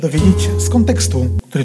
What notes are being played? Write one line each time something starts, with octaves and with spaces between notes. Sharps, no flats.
F2 G#3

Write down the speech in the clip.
dowiedzieć z kontekstu, który